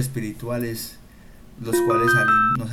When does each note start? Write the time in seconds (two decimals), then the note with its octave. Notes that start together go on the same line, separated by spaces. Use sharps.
1.73 F4
1.90 D#6
2.08 G6
2.28 E6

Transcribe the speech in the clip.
espirituales, los cuales nos